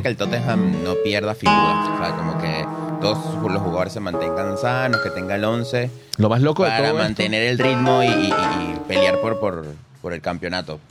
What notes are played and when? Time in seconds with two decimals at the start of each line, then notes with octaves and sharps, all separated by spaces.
0.24 D2 F3 G3 F4 D5 F#5
0.50 G#2 F#3 A3
0.73 A4 C#5 D5
1.46 D#3 E3 G#3
4.13 E4 G#4 C#5
4.93 F6
7.61 A3 C4
7.86 G4 F5
8.07 D#4 G4 D#5
8.31 G#3 A4
8.43 D3 D#3 D4
8.95 D4 C#5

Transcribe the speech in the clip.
que el Tottenham no pierda figuras. O sea, como que todos los jugadores se mantengan sanos, que tenga el 11 Lo más loco de para todo esto- mantener el ritmo y, y- y- y pelear por, por, por el campeonato.